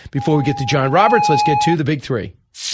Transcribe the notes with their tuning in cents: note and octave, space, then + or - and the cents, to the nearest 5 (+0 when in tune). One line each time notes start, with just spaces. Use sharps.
G#5 -40
G#5 +10